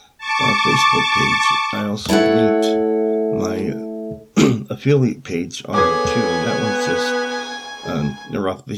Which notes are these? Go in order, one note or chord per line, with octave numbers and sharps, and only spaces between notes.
A5 C#6 D6
A3 E4 A4 C#5 F#5
B3 G#4 A4 B4 C#5 G#5 D6